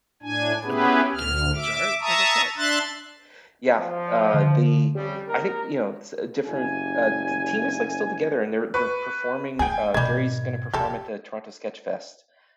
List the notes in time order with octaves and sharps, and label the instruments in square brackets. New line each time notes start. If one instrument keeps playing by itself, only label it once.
[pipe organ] A2 D4 G#5
B3 C#4 E4 G4 G#4 B4
D2 F6
E5 D6
E5 A5 A#5 C#6 D#6
D4 E5 C6 F#6 A6
[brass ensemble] F3
[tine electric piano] D3
[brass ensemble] F2 C#3 G3 [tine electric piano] G4
[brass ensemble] A#3 D#4 A#4
F#1 G4 G#5
[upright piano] B4 C#6
[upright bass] A3 [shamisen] G#4 [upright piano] G5 G#5
[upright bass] G#2 B2 [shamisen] D#3 G3 [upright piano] G#6
[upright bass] E1 [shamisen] G4 A4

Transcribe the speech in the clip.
and that Gary from HR that got cut. Yeah, uh, the I think you know it's a different. Uh, the team is like still together, and they're they're performing. Uh, Gary's going to perform at the Toronto Sketch Fest